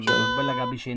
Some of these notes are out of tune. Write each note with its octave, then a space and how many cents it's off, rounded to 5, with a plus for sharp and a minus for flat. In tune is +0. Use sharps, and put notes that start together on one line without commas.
B4 +25